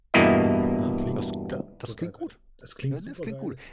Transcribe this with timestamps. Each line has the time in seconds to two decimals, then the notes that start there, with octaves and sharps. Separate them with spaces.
0.14 E2 G2 B2 A#3 E4 D#5